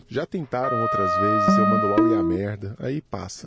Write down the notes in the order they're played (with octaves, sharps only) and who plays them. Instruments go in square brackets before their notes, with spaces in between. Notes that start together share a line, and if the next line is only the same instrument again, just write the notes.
[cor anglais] D#5
[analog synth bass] G3
E4